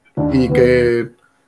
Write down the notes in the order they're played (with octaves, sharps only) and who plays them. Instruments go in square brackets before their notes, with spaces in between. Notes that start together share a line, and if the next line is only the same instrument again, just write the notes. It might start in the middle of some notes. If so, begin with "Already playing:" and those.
[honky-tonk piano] D#2 [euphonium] D4
[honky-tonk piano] D#2 [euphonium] B3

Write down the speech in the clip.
y que